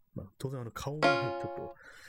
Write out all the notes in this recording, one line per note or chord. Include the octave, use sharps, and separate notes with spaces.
C#4 F4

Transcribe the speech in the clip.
まあ、当然あの顔がね、ちょっと